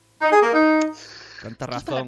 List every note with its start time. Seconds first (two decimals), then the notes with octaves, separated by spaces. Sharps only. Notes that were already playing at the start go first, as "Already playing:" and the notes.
0.22 D#4
0.32 G#4
0.43 A#3
0.53 D#4